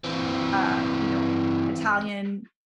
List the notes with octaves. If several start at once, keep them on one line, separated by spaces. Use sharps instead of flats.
E3 C4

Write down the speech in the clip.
uh, you know, Italian